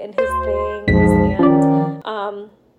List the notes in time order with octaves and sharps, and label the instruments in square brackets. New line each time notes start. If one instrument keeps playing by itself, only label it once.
[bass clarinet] D2 [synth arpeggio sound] C5
[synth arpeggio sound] B1 F2 B6 [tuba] G#2 [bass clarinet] F3
[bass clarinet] D#3 [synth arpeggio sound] F3 D5 [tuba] C#4